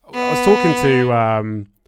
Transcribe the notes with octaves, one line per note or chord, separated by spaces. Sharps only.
B3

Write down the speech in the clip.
I was talking to. Um,